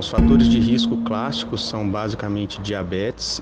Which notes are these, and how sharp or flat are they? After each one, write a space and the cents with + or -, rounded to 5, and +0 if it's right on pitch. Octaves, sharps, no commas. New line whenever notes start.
A#3 -15